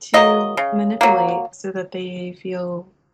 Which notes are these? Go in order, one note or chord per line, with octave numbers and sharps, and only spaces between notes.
F#3 A#3 D#5
C#3
F#3 A#3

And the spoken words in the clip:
to manipulate so that they feel